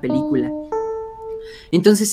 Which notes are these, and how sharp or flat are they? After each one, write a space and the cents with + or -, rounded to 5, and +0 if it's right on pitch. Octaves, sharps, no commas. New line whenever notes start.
D#4 -45
A4 +15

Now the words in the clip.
película. Entonces